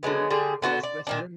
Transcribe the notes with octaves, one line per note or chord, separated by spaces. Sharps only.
D3 F#3 G#3 B3
D3 G3 G#4
D3 B3 F#4 A4
D5
A#2 D#3 D4